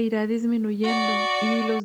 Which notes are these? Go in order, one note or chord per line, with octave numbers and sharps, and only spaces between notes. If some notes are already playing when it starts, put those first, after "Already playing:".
F#4 D5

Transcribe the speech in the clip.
irá disminuyendo, y los